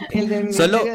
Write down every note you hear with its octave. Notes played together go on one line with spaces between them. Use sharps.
G3 A3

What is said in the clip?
el del Ministerio